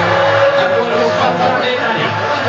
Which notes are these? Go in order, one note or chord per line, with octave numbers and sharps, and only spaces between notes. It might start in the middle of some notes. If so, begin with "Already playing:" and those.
Already playing: F3
C#5
D#3
F3
D#5
F3 D#5
F5
F#5
F5